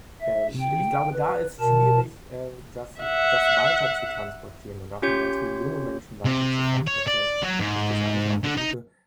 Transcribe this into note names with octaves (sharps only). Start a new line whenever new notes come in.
E5
G5
B4
B2 A#4 A5
E5 F#5
C#4 F4 G4 C#5 G6
C3
C#5
D5
F#3
G#2
D3
D#4